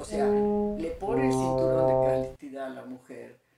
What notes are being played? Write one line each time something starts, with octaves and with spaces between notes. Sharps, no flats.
G#3
C3